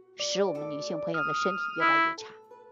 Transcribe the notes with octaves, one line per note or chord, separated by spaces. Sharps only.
D5
D#6 F6
E4